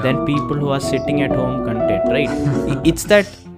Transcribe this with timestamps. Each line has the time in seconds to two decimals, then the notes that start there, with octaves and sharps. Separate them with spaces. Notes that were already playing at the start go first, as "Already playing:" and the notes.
Already playing: D6
0.10 E3 A#3 E4
0.33 B2 C#6
0.58 F#3 C#4
0.82 E2 E5
1.06 D3 F#3
1.31 F#3 D5
1.55 B3 F#4
1.75 F#5
1.80 E3 E5
2.04 B3 F#4 A#4
2.29 D3
2.52 A#3 C#4 F#4